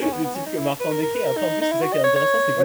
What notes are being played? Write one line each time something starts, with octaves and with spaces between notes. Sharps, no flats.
C#4
B3
B3
C#4
D#4
E4
B4
A#4
A#4
B4
A#4
D#4
D#4
E4
F#4
D#5
C#5
C#5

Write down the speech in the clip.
du type que Marc en décrit. Après, en plus, c'est ça qui est intéressant, c'est que Ouais.